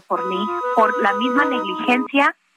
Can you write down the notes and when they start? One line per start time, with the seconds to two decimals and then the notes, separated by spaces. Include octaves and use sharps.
0.14 B4 B5 D#6
0.30 F4
0.46 F4
0.61 B4
0.77 B4
0.92 B4
1.07 B4
1.22 B4
1.38 D#4
1.53 D#4
1.68 D#4
1.84 G#4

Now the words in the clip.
por mí, por la misma negligencia